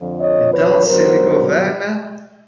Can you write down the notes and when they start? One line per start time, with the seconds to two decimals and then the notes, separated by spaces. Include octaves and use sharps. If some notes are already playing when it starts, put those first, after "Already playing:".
Already playing: F2 D3 F3
0.19 C#5 D#5
0.53 B4 C#5
0.87 G2 D3 F#3 B3 A#4 C5